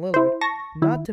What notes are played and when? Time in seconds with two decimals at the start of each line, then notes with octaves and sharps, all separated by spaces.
0.14 E4 C5
0.41 A5 C#6 A#6
0.82 D#3 E4